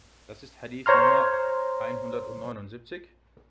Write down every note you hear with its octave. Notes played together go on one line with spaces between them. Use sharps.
C5 C#5 A#5 C6 F6